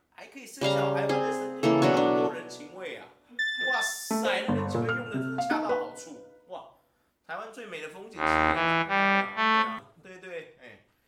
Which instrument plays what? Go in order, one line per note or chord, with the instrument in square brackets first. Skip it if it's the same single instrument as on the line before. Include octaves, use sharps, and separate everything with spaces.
[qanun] C#3 G3 F5 A#5
C4 G#4
C#3 E3 A#3 A4
B2 F#3 D4 F#4
D4
[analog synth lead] A6
[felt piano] A3
C5
G1
A#2
F6
C3
F5
D#4
B4
[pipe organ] D#2
E3
G3
A3